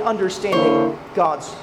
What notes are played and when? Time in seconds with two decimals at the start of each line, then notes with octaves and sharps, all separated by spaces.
0.52 D3 A#3 E4 C5 C#5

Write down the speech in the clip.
understanding God's